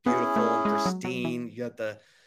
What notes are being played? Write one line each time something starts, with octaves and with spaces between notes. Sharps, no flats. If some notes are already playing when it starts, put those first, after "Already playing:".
B3 C#4 E4 G#4
A3
G#3
F#3
F#3
E3